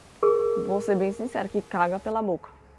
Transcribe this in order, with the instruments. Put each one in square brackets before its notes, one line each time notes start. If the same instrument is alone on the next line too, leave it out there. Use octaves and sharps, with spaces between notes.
[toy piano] G#4 A#4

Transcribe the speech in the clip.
vou ser bem sincero, que caga pela boca.